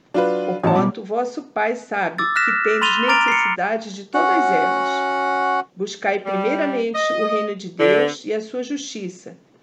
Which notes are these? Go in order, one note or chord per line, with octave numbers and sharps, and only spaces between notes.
F#3 D4 F4 B4
A1 E2 F3 F#3 A5
B2 G3 D6
D6 E6 A6
F6 F#6 A#6 B6 E7
B5 C6 A6 D#7 F7 G7
A#5 D6 F6 A6 D7 F7
C7 C#7
C#4 F#4 F#5
G3
D#5
D3